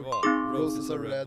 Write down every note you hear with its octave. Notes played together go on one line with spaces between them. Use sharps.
C6
C4 D#4 G#4 D6